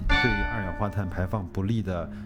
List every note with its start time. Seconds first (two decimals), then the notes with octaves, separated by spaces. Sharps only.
0.09 D4 D5 F#5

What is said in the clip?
对二氧化碳排放不利的